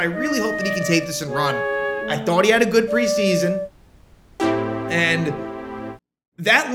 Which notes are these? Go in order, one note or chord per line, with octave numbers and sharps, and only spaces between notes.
D#4 D#5
D5
G#4 C#5
A3
D5
A2 C4 E4 G4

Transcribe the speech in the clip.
I really hope that he can take this and run. I thought he had a good preseason, and that